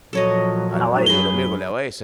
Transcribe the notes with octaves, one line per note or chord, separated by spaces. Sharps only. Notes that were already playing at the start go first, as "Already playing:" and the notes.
A#2 F3 F#3 A4 C#5 D#5
F#2 G#4 B4 G7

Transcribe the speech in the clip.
al dueño de los miércoles, a Baeza.